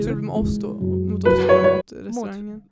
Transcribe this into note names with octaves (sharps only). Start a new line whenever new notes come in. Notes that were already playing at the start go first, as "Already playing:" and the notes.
Already playing: C#3 E3
G#3
F#2
F#3 B4
C#5
C#5